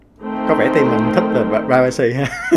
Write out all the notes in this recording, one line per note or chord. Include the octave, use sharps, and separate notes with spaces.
D#3 A3 C4 C5 G5